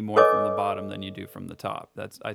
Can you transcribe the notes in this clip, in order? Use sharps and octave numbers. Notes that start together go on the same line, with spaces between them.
A4 B4 C#5 D#5 G#5 D6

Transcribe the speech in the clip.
more from the bottom than you do from the top. That's I